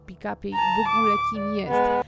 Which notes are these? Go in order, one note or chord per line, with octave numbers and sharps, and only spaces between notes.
A5 A#5
D6
D5
G#3 B3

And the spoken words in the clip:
pick-upie i w ogóle kim jest.